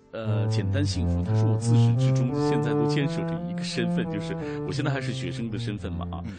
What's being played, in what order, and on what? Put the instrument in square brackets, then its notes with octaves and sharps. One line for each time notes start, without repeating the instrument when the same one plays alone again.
[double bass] A2
G2
F2
A2
A#2
C3
D3
D3
E3
F3
F3
E3
D3
C3
A#2
F2